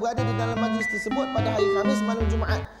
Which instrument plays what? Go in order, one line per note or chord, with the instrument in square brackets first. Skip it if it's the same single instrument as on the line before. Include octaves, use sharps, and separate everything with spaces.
[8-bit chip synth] A2
A3
B6
C4
G#2
G4
G#3
D#2
F2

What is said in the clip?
berada di dalam majlis tersebut pada hari Khamis malam Jumaat